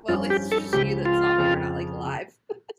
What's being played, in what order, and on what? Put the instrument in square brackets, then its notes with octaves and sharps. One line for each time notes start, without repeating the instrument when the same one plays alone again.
[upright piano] G2 F3 C#4 [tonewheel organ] F4
[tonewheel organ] G4
A4
[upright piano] C#2 C#3 F3 [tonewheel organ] G4
[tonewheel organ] F4
[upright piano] F2 C#3 F3
C#3